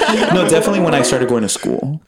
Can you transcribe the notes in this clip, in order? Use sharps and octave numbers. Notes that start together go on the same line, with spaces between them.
A3 E4
B3
D#4 E4
G#3
A3 E4
C#4
E4
B3
D#4 F#4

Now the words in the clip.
No, definitely when I started going to school.